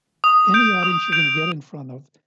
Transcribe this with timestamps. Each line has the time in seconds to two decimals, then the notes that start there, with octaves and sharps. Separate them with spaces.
0.24 D#6
0.54 G6 D7 F7
0.83 D#6
1.12 G6 D7 F7